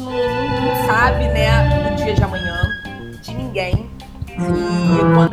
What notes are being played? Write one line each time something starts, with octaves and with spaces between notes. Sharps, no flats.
B4 A5
A#2 C4
C#2 D5
C2 G2 D4 A5
G1 F2 A#2
F#3 G#6
F3
E3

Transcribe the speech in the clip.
não, não, não sabe, né, do dia de amanhã, de ninguém. E quando